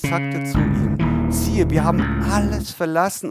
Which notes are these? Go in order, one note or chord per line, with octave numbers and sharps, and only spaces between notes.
C#3
G1 C#2 A2
D#1 D#2 E3
C#2
C#2 A2